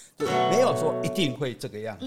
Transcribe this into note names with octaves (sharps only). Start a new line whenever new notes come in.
A4
B2 F#3 A3 F#4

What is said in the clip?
就没有说一定会这个样子。